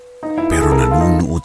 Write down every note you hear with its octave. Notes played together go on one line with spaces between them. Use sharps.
D#4
E4
G#4
A4
A#4
A4
F4
D#4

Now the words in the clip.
pero nanunuot